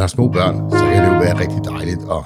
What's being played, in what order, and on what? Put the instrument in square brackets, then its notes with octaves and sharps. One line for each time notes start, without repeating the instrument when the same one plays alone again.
[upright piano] G#1
G#1
[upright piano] G#2 [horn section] F4
[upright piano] D#4
G#1